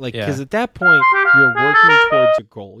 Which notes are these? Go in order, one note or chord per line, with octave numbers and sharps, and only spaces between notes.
F5
C6
G4
F5
G#4
A4
A#4
D#5